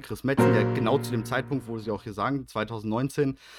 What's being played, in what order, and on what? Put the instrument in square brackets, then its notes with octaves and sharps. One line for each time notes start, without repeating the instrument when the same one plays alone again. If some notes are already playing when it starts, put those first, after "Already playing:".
[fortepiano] A#1 A#2 F#3 A#4 C5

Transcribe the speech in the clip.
Chris Metzen, der genau zu dem Zeitpunkt, wo sie auch hier sagen, 2019,